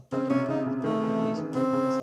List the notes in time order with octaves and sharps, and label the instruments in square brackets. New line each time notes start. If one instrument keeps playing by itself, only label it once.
[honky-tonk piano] C#3 [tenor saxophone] C4
[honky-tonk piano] C3 [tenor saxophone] C#4
[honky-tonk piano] C#3 [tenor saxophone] D#4
[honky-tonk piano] C#3
[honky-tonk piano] D#3 [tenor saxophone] A3
[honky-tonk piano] E3
D#3
D#3
[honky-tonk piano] C#3 [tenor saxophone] C4
[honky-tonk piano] C#3